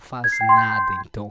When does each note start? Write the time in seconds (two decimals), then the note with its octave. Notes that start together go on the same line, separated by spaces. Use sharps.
0.24 G#6
0.32 C7
0.41 G5
0.49 C6
0.57 G6